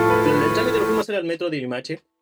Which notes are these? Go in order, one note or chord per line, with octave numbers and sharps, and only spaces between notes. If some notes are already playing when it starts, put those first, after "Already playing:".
Already playing: A2 F3 A3 F4 A4
B4
B4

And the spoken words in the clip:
el, el trámite lo fuimos a hacer al metro de Limache.